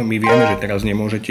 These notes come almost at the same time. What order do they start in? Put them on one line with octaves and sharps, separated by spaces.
C6 G5 A#4 D#5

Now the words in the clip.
my vieme, že teraz nemôžete